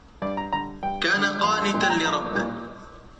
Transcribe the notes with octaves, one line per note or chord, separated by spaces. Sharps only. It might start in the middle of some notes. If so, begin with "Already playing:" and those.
G2 D5
A#5
D3 G3 A#5
G2 G5
D3 G3
A#1 C6
C6
A#2 G3 A#3 C6
G5
A#5
A#1 A#5
A#2 G3 A#3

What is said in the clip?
كان قانتا لربه